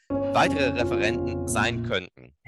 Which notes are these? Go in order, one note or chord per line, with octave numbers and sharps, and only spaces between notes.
G1 C#4
F2 C#3 C#4
G1 F4
F2 C#3
A#1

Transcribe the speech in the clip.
weitere Referenten sein könnten.